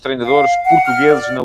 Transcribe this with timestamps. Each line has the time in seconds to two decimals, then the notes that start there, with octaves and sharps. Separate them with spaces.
0.25 F5
0.65 F#5
0.85 F6
1.09 D5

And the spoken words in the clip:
treinadores portugueses na